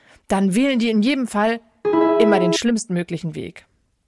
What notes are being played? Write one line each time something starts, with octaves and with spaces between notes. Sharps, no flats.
G#4
E4
E5